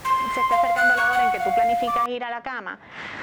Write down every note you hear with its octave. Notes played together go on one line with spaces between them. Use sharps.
C6
F5
F#6
C#6
F#5
F5
D6